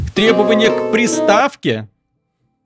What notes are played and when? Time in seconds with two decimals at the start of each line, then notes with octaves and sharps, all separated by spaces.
0.17 G4
0.26 B2 G#3 C4 G#4
0.64 A#4
0.69 A4
1.06 E4
1.12 D#4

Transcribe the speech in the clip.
Требования к приставке?